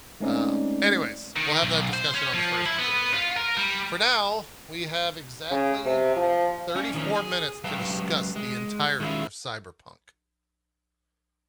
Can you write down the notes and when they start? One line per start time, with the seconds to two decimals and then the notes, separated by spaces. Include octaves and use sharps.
0.20 G#3 A3 C4 C#4 D#4 D5
1.36 D#3
1.63 B1
1.93 C5
2.14 C#4
2.34 F3
2.66 E4
2.79 B3
3.14 F4
3.37 A#4
3.57 G3
5.51 C#3
5.86 C3
6.16 F3
6.75 C#4 D5 G#5
6.94 D#3 F3 C#4
7.16 G#4
7.64 C#2 F#3 B4 F5 G5 A5
8.36 G#3
9.00 D#3 G#3 C#4 E4 F4